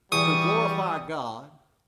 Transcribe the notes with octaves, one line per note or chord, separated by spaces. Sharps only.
E2 G3 C#6 D#6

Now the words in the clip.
to glorify God,